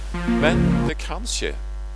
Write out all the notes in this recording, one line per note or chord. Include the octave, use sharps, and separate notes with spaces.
F3
A#3
C#3
C#2
C#3